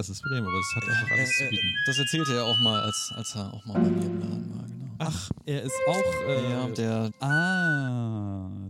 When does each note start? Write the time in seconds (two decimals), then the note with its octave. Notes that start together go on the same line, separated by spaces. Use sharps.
0.23 F6
0.46 C#6
0.70 E7
0.87 G6
1.07 B6
1.30 D#7
1.52 G7
1.75 G#6
1.95 F7
2.19 D#6
2.45 F#7
2.74 E6
3.75 F3 G3 A3 A#3 F4 F#4
5.70 C5
7.30 F#6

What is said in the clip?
es ist Bremen, aber es hat einfach alles er, zu bieten. Das erzählte er auch mal, als, als er auch mal bei mir im Laden war, genau. Ach, er ist auch äh, ja, der Ah,